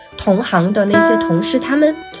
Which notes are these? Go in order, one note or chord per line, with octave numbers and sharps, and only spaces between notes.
E4